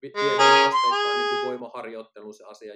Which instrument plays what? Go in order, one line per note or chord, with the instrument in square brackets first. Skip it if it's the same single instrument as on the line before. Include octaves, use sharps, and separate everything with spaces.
[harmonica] G#3
C#4 G#4 A#4
C6
G#4